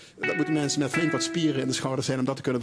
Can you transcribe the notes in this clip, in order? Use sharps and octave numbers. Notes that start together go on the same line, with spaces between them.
F#4
E4